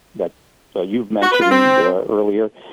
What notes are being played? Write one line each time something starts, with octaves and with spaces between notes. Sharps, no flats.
F#4
B4
F4
C4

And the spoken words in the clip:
that uh, you've mentioned uh, earlier